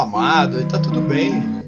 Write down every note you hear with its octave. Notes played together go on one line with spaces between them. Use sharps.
F#3 E4
F#3
D#3
D#3
F#3 D#4
C#4
A3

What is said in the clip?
amado, e tá tudo bem.